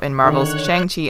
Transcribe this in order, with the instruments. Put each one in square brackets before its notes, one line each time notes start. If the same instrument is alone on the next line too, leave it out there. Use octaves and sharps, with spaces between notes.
[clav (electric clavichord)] D3 D#3 [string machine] C#5 F#6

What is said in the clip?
in Marvel's Shang-Chi